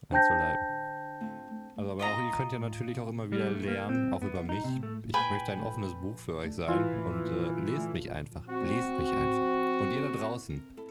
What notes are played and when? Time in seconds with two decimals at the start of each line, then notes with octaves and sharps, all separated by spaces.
0.12 D4 C5 G5 A5 G6 A#6
1.99 F4 D#5 A#5
3.32 G3
3.55 A3
3.68 A#3
3.89 C4
4.22 B3
4.49 D#4
4.64 C3
4.83 A3
5.14 B4 G5 G#5
6.68 E3 F4
8.48 C4 F#4